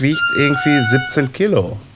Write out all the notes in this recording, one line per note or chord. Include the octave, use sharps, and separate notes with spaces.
F6
F#5